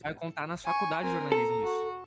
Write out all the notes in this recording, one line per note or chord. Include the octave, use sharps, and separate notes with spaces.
G#5 C#6
C4 A#4 G#5
A4 A#5
F#4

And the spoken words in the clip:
Vai contar nas faculdades de jornalismo isso.